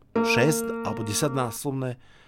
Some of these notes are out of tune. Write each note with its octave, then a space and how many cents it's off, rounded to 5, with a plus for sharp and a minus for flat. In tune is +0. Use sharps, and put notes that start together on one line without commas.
A#3 -25